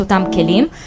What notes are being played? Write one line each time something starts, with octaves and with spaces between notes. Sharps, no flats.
A2 F#3 A3 D4